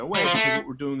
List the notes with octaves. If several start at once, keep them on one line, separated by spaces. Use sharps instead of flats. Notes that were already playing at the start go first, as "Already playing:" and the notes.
G3
F3
A3